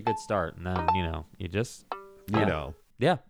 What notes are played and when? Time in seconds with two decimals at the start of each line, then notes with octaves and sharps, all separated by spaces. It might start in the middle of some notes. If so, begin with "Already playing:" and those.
0.07 A5
0.76 G3 D#4
0.88 A5
1.92 G3
2.34 G#4 A4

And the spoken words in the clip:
good start. And then, you know, you just. You Yeah. know, Yeah.